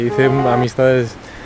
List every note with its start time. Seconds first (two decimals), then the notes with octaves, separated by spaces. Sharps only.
0.09 G#3 G#4
0.23 F4 F5
0.38 F#4 F#5